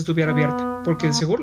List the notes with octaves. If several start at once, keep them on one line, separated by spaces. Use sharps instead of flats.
B3
A#3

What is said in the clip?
estuviera abierta, porque seguro